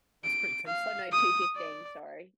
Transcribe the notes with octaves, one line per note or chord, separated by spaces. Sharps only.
D7
F5
D#6
D5